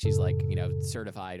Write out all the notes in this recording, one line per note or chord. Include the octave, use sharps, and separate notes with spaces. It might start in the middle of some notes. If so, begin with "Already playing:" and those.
F#2 A2 C#3 A4